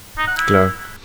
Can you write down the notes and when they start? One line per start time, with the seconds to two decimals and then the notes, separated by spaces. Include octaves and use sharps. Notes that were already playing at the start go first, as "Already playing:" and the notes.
0.18 D#4
0.27 F#5
0.37 E4